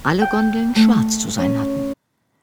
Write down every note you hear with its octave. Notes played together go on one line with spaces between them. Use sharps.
G5
A3
C#4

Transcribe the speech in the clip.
alle Gondeln schwarz zu sein hatten.